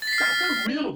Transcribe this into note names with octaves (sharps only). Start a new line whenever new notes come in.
A6
B6
C7
F6